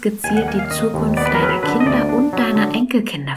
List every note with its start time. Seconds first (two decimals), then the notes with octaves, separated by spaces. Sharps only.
0.24 D#2 G#5
0.37 F#5
0.48 A#3 G#5
0.59 F5
0.71 D#3 D#5
0.94 D#2
1.17 B3 D5
1.26 B4
1.35 A#4
1.40 F#3 B4
1.63 D3 B4
1.80 D#5
1.86 D2 D5
2.09 D4
2.33 F#3
2.55 D3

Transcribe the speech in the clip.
gezielt die Zukunft deiner Kinder und deiner Enkelkinder